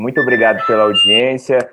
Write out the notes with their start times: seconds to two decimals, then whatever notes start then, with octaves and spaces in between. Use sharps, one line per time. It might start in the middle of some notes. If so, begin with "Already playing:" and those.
0.16 A6
0.29 A6
0.59 E6
0.94 F7